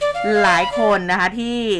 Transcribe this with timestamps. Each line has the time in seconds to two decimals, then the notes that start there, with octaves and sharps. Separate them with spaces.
0.01 D5
0.14 F5
0.34 F5
0.46 F5
0.60 B5
0.72 D5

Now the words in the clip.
หลายคนนะคะที่